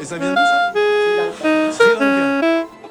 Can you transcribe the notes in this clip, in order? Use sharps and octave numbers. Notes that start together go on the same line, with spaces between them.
C#4
F5
G#4
D#4
A#4
C#4
E4